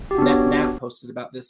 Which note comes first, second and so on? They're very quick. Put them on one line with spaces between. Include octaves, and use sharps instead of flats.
G4 F#4 D4 B3 C#5